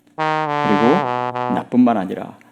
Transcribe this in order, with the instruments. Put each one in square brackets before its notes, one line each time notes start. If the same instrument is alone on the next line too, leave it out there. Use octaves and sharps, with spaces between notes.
[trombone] D#3
D3
B2
B2